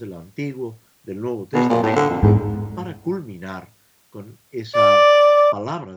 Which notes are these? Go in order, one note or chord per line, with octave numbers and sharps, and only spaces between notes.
B2
A#2
A2
D3
F2
E2 G#2
D5